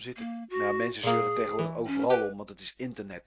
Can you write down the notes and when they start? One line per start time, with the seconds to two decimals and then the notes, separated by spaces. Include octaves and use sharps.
0.17 A#3
0.50 F#4
1.03 A#2 A#3 G#4
1.59 E3
1.87 C#4
2.10 G4 B4 D7